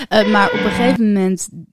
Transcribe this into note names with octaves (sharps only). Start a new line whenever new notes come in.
A#4 B4
D3 F#3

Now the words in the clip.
Eh, maar op een gegeven moment...